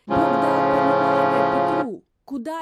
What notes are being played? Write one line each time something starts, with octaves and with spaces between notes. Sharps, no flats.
A2 C#3 F3 C#4 F4